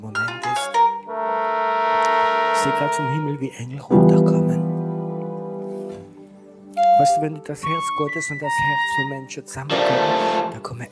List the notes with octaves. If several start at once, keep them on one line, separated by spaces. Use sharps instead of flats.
F6
F4
G#4
C#5 F5
A#4
A3 A#4
E3 F3 G3 B3
F5
C#6
B6
A#5
F3 G3 A3 D4 A#4